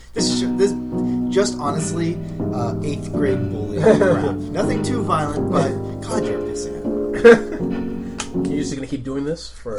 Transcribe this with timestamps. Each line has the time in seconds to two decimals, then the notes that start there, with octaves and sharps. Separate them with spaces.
0.17 B2 F#3 B3 D#4
0.92 B2 F#3 B3 D#4
1.65 G#2 E3 G3
2.40 G#2 E3 G3
3.13 G2 D3 F#3 A3 D4
3.88 G2 D3 F#3 A3 D4
4.62 G#2 D#3 G3 C4 F4
5.36 G#2 D#3 G3 C4 F4
6.11 A3 D4 F4 G#4 C5
6.84 A3 D4 F4 G#4 C5
7.59 F2 C#3 F#3 A#3
8.33 F2 C#3 F#3 A#3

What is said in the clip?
This is this just honestly uh, eighth grade bully crap. Nothing too violent, but God, you're a pissant. You're just gonna keep doing this for.